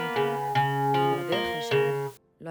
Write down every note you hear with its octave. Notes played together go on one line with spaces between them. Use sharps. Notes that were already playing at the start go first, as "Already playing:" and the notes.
Already playing: A#3 B3 B4
C#3
C#3
F3
A#3
C#3